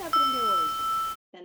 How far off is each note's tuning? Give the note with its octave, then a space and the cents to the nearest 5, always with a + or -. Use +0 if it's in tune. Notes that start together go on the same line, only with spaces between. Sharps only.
E6 +5